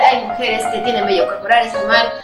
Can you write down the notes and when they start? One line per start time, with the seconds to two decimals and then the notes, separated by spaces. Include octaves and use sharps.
0.11 F5
0.30 F5
0.48 F#5
0.65 F5
0.84 F#5
1.02 F5
1.20 D#5
1.74 C#5
1.92 D#5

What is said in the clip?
Hay mujeres que tienen vello corporal, es normal.